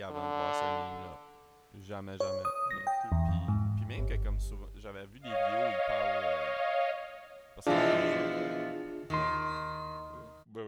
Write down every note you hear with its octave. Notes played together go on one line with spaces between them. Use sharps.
D3
C#5
D#6
A#6
G5
E2
F2
G#2
G1
C#5 D#5 F5
B2 E3 F3 D4 F4 G#4
D#2 D#3 C6